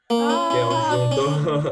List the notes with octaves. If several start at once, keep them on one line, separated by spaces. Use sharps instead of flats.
A#3
C#4
C#4
C#4
D4
C#4